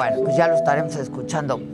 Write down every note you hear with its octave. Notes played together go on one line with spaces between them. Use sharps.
E5
G4
E5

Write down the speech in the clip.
Bueno, pues ya lo estaremos escuchando.